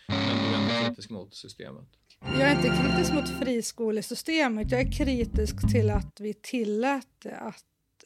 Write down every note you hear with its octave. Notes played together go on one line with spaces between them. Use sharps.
G#2 C#4
A#3 D5
D2 C3 F3 F4 G5 F6
C3
F1
C#2
E2
D2
G2
G#2
D3